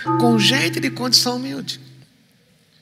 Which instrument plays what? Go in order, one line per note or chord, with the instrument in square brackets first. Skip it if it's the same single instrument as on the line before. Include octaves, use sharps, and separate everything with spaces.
[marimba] C3 E4 F4 A5 D#6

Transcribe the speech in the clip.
com gente de condição humilde.